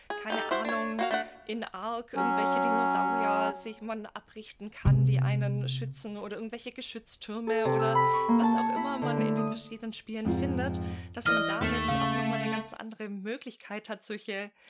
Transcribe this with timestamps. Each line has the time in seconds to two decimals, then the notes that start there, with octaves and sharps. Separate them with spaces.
0.10 G#4
0.30 D#4 G4 A4
0.51 E4 F#4 C5
0.65 D4 C#5
0.99 A#3 F#4 F5
1.11 A3 D4 F#5
2.16 F#3 C#4
4.85 C3 B3
7.47 A4
7.65 C3
7.79 E6
7.95 B5
8.13 C#6
8.28 A#3
8.43 A5
8.57 C#5
8.76 E4
9.02 D3
9.18 A3
9.37 D#6
10.25 F2 G#2 F3
11.26 E3 D5 D#5 F6
11.61 D#2 A3
11.88 C#3 F5